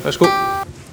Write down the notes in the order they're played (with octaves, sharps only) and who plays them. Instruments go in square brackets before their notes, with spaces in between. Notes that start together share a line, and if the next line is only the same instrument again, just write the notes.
[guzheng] G4